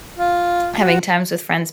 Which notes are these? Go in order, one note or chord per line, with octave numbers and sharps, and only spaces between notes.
F4
F#4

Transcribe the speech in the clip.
having times with friends.